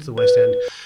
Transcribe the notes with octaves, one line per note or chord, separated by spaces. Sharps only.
B4